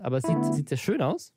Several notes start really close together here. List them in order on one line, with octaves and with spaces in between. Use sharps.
E4 A3 D3 B3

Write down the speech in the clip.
Aber es sieht, sieht sehr schön aus.